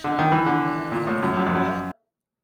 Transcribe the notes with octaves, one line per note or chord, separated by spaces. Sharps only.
D3
D#3
E3
D3
A#2
A2
F#2
F#2
F2
F#2